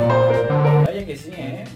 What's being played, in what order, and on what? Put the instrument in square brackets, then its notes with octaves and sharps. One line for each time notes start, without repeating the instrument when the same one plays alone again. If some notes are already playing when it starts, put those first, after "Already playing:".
Already playing: [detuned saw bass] A#2 [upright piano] D5
[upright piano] C5
A#4
[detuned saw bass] D3
[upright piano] A#4